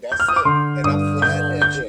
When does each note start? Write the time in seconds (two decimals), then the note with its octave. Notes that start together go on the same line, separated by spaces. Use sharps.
0.12 G6
0.20 F6
0.28 D#6
0.36 D6
0.45 D3 C6
0.84 G2 D#6
1.22 D3 G6
1.62 G6